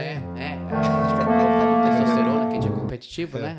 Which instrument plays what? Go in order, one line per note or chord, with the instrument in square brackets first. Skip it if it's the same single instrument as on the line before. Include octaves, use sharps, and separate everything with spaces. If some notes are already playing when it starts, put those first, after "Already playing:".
[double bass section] F2
[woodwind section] D3 D#3 A3
A3 A#3
[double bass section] C2 G#2